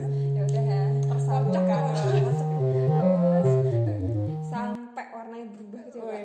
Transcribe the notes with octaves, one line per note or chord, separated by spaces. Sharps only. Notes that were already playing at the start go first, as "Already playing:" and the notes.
Already playing: C#3
F#3
D#3
C3
C#3
C3
D#3
C3
C3
D#3
F#3
F3
C3
C3
A#2
G#2
F#2
A#2
G#2
D#3
G#3